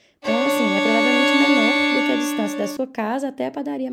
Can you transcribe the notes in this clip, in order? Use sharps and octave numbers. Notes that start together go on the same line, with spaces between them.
D4 C#5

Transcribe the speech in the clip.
Então, assim, é provavelmente menor do que a distância da sua casa até a padaria